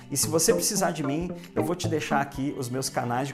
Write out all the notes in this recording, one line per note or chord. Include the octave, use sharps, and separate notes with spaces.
A2
F3 C4 D#4
G3
D4 F4
F3
A3 D#4 G4
A2
A3 D4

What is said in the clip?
E se você precisar de mim, eu vou te deixar aqui os meus canais de